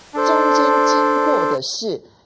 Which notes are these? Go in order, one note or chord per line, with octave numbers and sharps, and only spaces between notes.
D4 A4 C5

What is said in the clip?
中间经过的是